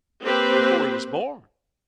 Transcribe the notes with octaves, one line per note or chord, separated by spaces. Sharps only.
A#3 C4 G4 B4 C5